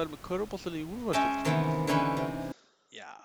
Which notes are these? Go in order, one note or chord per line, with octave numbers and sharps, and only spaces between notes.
G#3 C#4 D#5 E5 G5 A5
C3 D#3 E3 A#3 B3
D3 E3 C#4 D#4 B4 B5
C3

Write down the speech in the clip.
vera með körubóltali í úrvastild sko. Já,